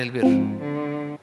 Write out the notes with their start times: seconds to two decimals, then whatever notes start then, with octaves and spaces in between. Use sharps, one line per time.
0.23 G#2 F3 C4
0.61 D3